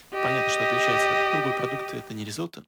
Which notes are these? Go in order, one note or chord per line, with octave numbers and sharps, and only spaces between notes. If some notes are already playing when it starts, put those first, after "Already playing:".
G4 D#5